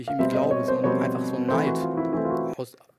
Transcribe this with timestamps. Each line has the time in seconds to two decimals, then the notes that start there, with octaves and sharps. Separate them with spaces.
0.08 F5
0.19 B2 G3 C4 E5
0.35 D#5
0.51 C#5
0.68 C5
0.84 B2 G3 C4 C#5
1.48 E3 A3 C4 C5
1.65 F#4
1.81 F4
1.97 E4
2.13 E3 A3 C4 E4
2.25 F4
2.30 F#4